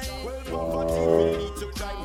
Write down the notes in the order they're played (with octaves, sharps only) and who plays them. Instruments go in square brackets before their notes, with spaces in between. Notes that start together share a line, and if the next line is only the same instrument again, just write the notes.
[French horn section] E2